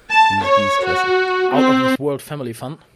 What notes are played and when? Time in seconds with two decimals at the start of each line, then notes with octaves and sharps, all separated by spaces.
0.10 A5
0.41 C#5
0.84 F#4
1.53 C4